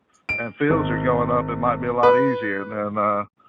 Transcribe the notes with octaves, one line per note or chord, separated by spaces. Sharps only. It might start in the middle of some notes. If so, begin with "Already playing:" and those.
D7
G#1
B4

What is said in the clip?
and fields are going up, it might be a lot easier than uh,